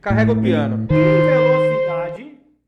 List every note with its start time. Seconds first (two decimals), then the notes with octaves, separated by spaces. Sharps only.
0.10 A2
0.90 D#3 C5